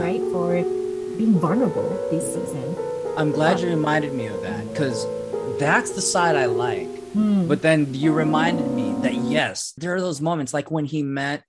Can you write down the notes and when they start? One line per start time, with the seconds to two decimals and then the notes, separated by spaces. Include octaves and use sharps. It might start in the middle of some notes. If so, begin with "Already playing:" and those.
Already playing: A#2 F#4 G#4
0.21 G4 A4
0.49 F#4 G#4
1.07 A#2
1.34 G#4 A#4
1.49 A4 B4
1.63 A4 B4
1.77 A#4 C5
1.91 B4 C#5
2.20 C3 E3 A4 B4
2.34 A#4 C5
2.48 A#4 C5
2.62 A#4 C5
2.77 A4 B4
3.05 G#4 A#4
3.19 A#4 C5
3.33 A#2 A4 B4
3.48 G#4 A#4
3.62 A#4 C5
3.90 A4 B4
4.19 A#4 C5
4.33 A#4 C5
4.47 A2 E3
4.67 C#5
4.76 A#4 C5
4.90 A4 B4
5.33 G#4 A#4
5.61 B2
5.89 G#4 A#4
6.18 F#4 G#4
6.32 F#4 G#4
6.46 F4 G4
6.75 B2
7.89 A#2
8.03 D#4 F4
8.17 A#3 C4
8.27 B3 C#4
8.36 C4 D4
8.46 B3 C#4
8.74 A#3 C4
8.88 B3
9.02 B2 A#3 C4
9.17 B3